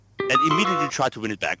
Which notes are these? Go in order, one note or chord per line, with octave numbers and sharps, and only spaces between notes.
G4
D#6
E4 F#4 A4 C6
F4 B4 F5 C#6 E6